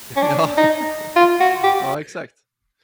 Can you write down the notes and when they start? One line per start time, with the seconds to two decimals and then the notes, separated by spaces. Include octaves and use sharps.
0.16 C#4
0.22 D4
0.58 D#4
1.16 F4
1.40 F#4
1.64 G4